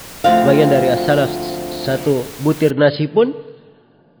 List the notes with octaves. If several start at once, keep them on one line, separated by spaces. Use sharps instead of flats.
D2 F3 C4 F5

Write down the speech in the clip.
sebagian dari as-salaf satu butir nasi pun